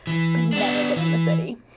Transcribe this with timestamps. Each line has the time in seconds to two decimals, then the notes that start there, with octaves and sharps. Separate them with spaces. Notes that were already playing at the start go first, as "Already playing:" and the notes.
0.07 E3
0.53 B3 D4
0.97 E3